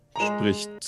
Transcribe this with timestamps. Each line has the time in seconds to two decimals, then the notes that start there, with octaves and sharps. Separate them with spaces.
0.16 G#3 A#5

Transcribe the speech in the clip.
spricht,